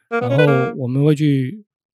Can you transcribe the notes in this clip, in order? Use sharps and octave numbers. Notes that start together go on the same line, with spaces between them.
A#3
B3
C#4
B4
A#3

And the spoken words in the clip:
然后我们会去